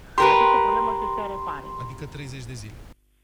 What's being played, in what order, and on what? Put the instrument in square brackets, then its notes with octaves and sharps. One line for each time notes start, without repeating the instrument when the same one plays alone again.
[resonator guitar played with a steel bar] G4 A#4 B4 [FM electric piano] C6